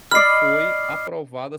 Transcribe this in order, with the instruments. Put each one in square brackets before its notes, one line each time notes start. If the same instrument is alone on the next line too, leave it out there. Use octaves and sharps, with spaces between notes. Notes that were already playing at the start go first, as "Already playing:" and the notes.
[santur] D5 D#5 B5 [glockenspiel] F6 C7